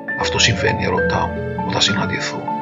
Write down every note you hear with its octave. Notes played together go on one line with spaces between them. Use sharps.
E2 B4
E2
B2 C#5
F#3
E2 B4
E2
B2 G#4
F#3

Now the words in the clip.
Αυτό συμβαίνει ερωτά μου όταν συναντηθούν